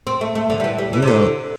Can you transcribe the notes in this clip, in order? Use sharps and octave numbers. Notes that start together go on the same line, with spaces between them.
C4
A3
A3
D3
G3
E3
G3
E3
C3
D3